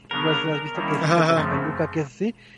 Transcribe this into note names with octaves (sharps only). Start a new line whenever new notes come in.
C#3 F#3 B3 D4 A#4
D#3 G3 A#3 C#4 E4
F#2 C#3 F3 A3 C4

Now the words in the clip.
igual si lo has visto, que es una peluca que es así.